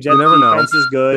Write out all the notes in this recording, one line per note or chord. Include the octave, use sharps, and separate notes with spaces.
D#6
D#6
F6
F6